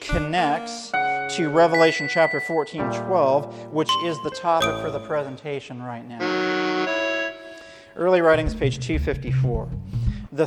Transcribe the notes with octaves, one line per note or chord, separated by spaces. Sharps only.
D4
A#3
C#3 F#5
B6
A#2 G3 A3
C6
C5
A1 A2 C#5 D#6 D7
D#3 F#3
E4 C#5
B2
A3
B2
B2
D2
C#3
C3
F3
E3
F#2
A#2
G#3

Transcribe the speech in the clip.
connects to Revelation chapter 14, 12, which is the topic for the presentation right now. Early Writings, page 254. The